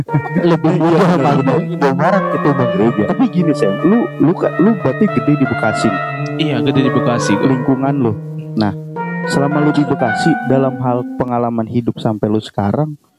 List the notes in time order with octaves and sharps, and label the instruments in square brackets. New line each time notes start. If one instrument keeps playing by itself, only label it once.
[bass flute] D3 [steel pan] A#4
[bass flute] D#3
E3
[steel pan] E5
[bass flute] F3
[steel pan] C5
C#5
D5
D#5
D5
[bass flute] C#3
[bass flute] D3 [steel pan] D#5
[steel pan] D5
D5
D#5
[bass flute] D3
[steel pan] D#5
E5
D#5
E5
E5
F5
F5
E5
D#5
E5
[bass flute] C#3
D3
[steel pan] D#5
C#5
D5
C5
B4
A#4
[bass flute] D#3
D3
D#3
E3
D#3
[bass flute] F3 [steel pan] A#4
[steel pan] B4
F5
G5
[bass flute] F#3 [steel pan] F#5
[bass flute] A3
A#3
B3
C4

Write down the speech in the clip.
lebih Iya, mudah bangun Indomaret ketimbang gereja. tapi gini Sam lu lu lu berarti gede di Bekasi nih Iya, gede di Bekasi kok. lingkungan lu nah selama lu di Bekasi dalam hal pengalaman hidup sampai lu sekarang